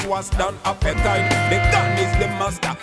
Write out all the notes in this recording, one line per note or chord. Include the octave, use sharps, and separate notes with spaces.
G#2 F4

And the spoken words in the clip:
what's done appetite. The gun is the master,